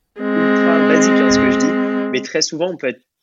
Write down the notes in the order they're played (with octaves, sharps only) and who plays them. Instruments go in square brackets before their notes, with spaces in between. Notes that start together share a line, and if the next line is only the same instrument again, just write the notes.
[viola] G#3 C4